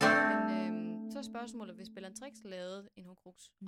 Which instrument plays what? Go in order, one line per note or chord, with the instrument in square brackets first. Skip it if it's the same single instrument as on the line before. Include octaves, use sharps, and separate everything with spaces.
[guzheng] A3 C4 D4 A4